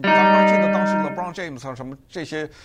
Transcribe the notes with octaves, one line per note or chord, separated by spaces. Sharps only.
G3 D#4